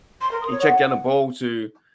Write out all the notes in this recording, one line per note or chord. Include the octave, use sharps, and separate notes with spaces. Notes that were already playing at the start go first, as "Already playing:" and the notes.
C6
A#4
D#6
C#5
F#5